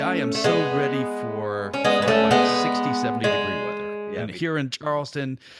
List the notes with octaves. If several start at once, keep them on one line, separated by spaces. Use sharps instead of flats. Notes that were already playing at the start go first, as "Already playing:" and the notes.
Already playing: A3 C#4
A3
G#3 B3
C#4
G#3 B3
B3
A3 C#4
G#3 B3
G#3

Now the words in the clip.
I am so ready for for like 60, 70 degree weather. Yeah, and here in Charleston,